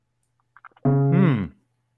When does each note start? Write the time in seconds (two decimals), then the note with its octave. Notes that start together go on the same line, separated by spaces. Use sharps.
0.85 C#3